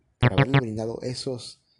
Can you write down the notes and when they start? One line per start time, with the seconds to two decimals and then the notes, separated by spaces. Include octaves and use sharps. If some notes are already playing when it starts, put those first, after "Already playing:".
0.23 B2
0.38 C#3
0.54 C#3